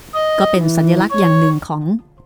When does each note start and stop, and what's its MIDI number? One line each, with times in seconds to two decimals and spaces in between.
0.14 0.53 75
0.57 1.00 52
1.11 1.49 73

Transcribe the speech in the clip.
ก็เป็นสัญลักษณ์อย่างหนึ่งของ